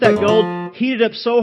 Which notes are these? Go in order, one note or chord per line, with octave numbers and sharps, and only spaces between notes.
G#3
F#2
F3